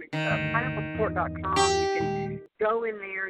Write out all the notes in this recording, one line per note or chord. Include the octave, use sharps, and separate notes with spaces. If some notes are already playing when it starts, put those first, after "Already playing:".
D#3
D2 G2 D3
E2 G2
G4
D#1 G#3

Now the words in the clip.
It's uh, pineapplesupport.com. You can go in there.